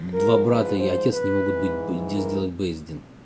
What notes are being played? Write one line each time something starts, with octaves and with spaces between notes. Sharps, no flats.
G#2 F3 A#4
B4
C5
B4
G#2 E3
A#4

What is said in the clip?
два брата и отец не могут быть, где сделать Бейздин.